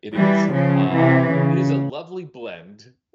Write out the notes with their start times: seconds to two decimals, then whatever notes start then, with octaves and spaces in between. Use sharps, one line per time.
0.16 E3 G3
0.55 C#3 F3
0.94 C3 E3
1.33 C#3